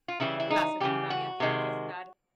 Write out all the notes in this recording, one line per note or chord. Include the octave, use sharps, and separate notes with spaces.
F4
C#3 E3 G3 E4
E4
D#4
C#3 E3 G3 G4
F#4
C3 D#3 G#3